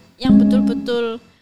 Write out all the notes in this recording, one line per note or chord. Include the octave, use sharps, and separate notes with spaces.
G#3 C4 C#4